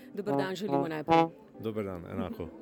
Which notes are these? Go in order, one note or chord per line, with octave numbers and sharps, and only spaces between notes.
C#3
C#3
E3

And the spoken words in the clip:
Dober dan želimo najprej. Dober dan, enako.